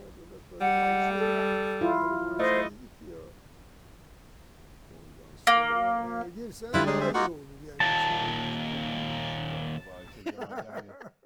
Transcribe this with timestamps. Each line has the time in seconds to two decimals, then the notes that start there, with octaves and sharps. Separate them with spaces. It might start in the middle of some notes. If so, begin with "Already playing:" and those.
0.61 G3 F#5
1.19 A4
1.81 E4 F4
2.39 A3 C5 D#5
5.47 A#3
6.74 D3 G3 E4 F4 B4
6.87 G#3 D#4 G#4
7.01 C5 E5
7.14 A#3 D#4 F4 F#4
7.80 D#2 A#2 A5